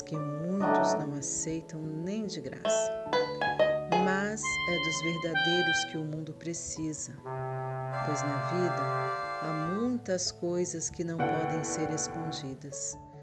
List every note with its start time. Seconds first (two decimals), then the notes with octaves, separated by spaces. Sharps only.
0.14 D5
0.60 A2 F#3 D4 D#5
2.65 A3
3.13 B4
3.41 G#5
3.59 D#5
3.92 G#4
4.43 C6
5.34 G5
7.25 C3
7.92 G4 C5 D5 F5
11.19 D#2 B2 D3 E3 F#5 G5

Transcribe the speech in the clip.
que muitos não aceitam nem de graça. Mas é dos verdadeiros que o mundo precisa, pois na vida há muitas coisas que não podem ser escondidas,